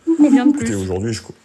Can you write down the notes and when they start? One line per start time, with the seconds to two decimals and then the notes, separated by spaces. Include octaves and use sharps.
0.06 E4
0.18 D4
0.30 C#4
0.43 D4